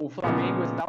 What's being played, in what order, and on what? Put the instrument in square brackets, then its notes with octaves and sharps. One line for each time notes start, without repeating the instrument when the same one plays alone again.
[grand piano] A#2 [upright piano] C#3 F3 G#3 B3